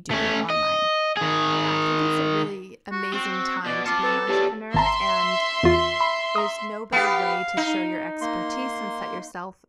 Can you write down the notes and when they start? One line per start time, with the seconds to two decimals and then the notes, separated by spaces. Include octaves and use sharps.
0.11 A3 C#4
0.50 D#5
1.17 D#3 G#4
2.91 F#4
3.13 C4 F#4
3.66 B2 D5
3.86 C4 F4 A5 D6 C#7
4.03 A4 B4
4.29 E2 G4 C#5 D5 A5
4.74 G#1 E5 A5 A#5 C6
5.63 E2 F4
6.01 B5
6.35 A#5 D#6
6.92 B3 G4 F5
7.57 D#4
8.21 A#3 C6